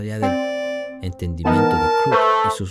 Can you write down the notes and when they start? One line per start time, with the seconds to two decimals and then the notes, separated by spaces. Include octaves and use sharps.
0.22 C4 D5
1.45 E3 B3 D#4 A#4 A5
2.11 A3 A4 B4 C5